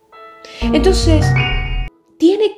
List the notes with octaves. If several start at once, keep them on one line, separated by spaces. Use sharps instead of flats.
A1 A#3
F#2
C3 F#5 A#6
C#7 D#7 F7
D#1